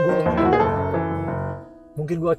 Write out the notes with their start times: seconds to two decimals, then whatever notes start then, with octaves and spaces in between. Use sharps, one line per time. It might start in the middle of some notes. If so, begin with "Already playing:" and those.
Already playing: C5
0.09 D#3
0.26 D#2
0.37 E4
0.43 D#2 F#4
0.53 G#4
0.60 F#1 A4
0.77 F#2
0.94 E3
1.11 F#1
1.28 F#1